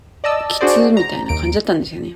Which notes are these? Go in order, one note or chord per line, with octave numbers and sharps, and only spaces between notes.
D5 D#5 A5 E6
D4 F#4 G#4 C5 D5
A#5
D#2 D7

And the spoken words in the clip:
きつみたいな感じだったんですよね。